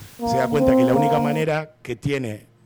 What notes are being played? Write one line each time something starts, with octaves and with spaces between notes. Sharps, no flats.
A#3
C4
A#3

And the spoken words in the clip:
se da cuenta que la única manera que tiene